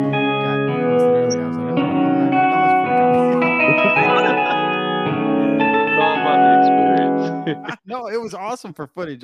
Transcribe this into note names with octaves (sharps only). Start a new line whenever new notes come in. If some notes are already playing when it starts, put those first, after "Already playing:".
Already playing: C#3 G#3 C#4
G#4 G#5
E3 B3
D#3 F#3 C#4
F#4 F#5
E3 B3
E4 E5
D#4 D#5
E4 E5
D#3 F#3 B3 G#4 G#5
B4 B5
A4 A5
G#4 G#5
D#3 A3 C#4
A4 A5
A4 A5
A4 A5
G#4 G#5
E3 G#3 C#4 F#4 F#5